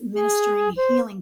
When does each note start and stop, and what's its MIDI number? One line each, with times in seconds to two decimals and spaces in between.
0.14 0.69 68
0.77 1.00 72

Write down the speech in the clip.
ministering healing